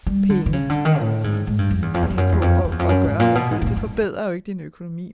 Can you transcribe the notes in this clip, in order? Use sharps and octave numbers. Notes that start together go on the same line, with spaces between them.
G3
D3
D3
C#3
D3
D#3
A2
G#2
G#2
G2
F2
E2
F2
E2
F2
F#2
E2
F2
F2
E2
F2
F#2
G#2
A#2
B2
G#2
G#2
A2
G2